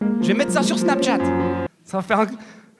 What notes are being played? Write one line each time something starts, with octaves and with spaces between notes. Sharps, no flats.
G#3 A#3
F3
A#3
F#3
F3 G#3
F3
C#4
F3
F#2
F3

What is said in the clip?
Je vais mettre ça sur Snapchat. Ça va faire